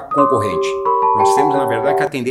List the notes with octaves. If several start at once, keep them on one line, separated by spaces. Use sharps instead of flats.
D#6
C#5 C6 D6
G4
A#4 B5 C#6
A5 B5
G4 G5 A5
F#5 G#5
C#5
G4 E5 F#5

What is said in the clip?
com concorrente. Nós temos, na verdade, que atender